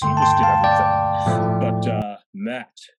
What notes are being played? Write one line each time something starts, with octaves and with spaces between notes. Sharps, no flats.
G2 D3 A3 G5 C6
A5
G5 C6
F5 A5
D5 G5
A2 F3 A3